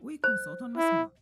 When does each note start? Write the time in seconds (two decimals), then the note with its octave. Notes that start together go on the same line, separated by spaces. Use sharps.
0.24 C5
0.77 E4